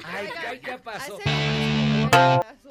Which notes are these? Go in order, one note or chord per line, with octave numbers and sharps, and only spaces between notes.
D2 A3
C3 F3